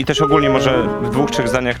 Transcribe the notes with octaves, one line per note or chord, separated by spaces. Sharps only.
G#4
G#4
D#5
C#3
E4
G#3
G#3
A#3
D5
B4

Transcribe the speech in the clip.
i też ogólnie może w dwóch, trzech zdaniach,